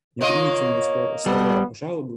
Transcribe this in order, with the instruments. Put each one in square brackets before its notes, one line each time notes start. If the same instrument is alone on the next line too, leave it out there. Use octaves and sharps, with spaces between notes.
[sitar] A#3 F4 D#5 [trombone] C#5
[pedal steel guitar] G3 [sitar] G#3 A4 [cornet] B3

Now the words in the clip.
Не примите мои слова жалобы.